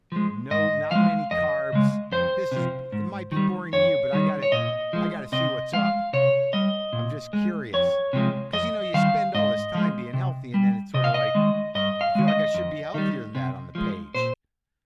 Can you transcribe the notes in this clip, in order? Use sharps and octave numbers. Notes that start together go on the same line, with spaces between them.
F3 G#3
G#2 D#5
F3 G#3 F5
F2 D#5
C#3 G#3
F2 C5
C3
F3
G#2
D#3 G3
F2 C#5
D#3 G3
C#5
A#2 D#5
F3 G#3
C3 D#5
F3 G#3 F5
C3 C#5
G3 D#5
A#2
G#3
F2 C#5
C3 F3 G#3
F2 D#5
D#3 G3 F5
G#2 D#5
F3 G#3
C3
G3
C3 D#5
F5
D#5
D#3 G#3
G2 D#5
F5
D#3 G#3
D#5
F2
D#3 G3
C3
F3 G#3
A#2 C5